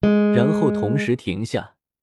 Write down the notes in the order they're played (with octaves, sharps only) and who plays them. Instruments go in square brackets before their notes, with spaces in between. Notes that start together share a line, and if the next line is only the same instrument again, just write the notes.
[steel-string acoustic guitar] G#3